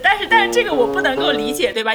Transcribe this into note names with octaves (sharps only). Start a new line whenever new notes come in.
A#2
D3
C#3
C#3
D3